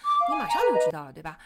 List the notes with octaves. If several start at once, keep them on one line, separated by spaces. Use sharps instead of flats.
D6
F5
G#5
A#5
B4
D#5